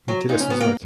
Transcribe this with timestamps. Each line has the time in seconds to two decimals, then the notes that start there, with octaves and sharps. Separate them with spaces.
0.08 F#3
0.29 A#2 D#4
0.40 C#4
0.50 F#3 B3
0.60 A#3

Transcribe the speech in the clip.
Интересно знать.